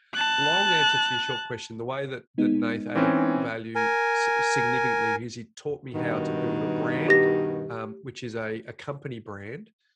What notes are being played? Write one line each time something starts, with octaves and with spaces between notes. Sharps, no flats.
A5 F#6
G#3 B3 D#4
E3 C4 C#4
A#4 G#5
G2 B2 D#3
G4 A#6